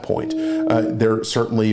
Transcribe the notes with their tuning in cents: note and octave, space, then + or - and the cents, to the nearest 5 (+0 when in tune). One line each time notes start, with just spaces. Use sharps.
D#4 +40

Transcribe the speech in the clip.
point. Uh, there certainly